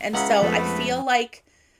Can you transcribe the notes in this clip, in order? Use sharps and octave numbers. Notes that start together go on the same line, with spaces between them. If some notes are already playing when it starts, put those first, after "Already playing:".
C#2 G#3 C#4 E4 F5 F#5 A#5 D#6
F2 A3 B3 B4